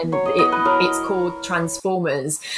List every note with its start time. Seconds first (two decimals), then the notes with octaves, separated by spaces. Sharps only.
0.12 F#3 C#5
0.25 D#5
0.39 B3 E4 D#5
0.52 B4
0.65 F#3 A#4